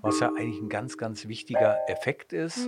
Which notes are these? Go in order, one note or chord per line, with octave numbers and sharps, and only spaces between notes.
D#4 G4 A4
C5 D5 D#5 G5 A5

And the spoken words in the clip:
Was ja eigentlich ein ganz, ganz wichtiger Effekt ist.